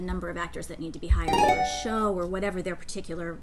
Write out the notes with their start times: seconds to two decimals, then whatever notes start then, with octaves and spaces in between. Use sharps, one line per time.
1.28 G5
1.33 A#5
1.38 G#5
1.43 D5
1.48 F#5